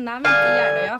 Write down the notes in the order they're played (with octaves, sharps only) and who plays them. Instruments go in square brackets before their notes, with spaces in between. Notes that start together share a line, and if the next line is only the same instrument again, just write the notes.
[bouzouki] D3 G3 A5 [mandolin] F5 [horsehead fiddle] G#5